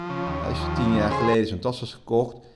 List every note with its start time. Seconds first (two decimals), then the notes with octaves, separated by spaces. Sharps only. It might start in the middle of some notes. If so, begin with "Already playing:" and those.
Already playing: F3
0.10 C#3
0.27 D#2
0.44 D#2
0.60 F3
0.77 C#3
0.94 D#2
1.11 G#4 C5